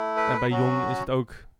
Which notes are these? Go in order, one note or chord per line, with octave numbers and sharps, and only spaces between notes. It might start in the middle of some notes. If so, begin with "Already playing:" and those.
Already playing: A3 E4
B4
F#3 C#4 F#4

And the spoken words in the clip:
nou, bij Jong is het ook...